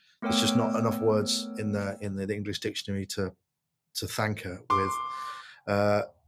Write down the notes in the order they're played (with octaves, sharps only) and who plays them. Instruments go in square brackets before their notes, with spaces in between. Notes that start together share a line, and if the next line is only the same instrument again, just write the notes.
[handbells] A3 B3 A#4 C#5 G5 E6
[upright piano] C6 D6